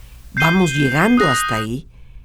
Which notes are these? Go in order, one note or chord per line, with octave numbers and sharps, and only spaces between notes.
G6 C7 D#7 G7
D#6 F#6 A#6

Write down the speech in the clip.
vamos llegando hasta ahí